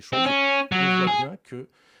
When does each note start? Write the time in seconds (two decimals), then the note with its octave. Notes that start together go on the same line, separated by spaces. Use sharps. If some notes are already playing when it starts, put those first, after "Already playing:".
0.13 C4
0.26 C#4
0.72 F#3
1.07 G#4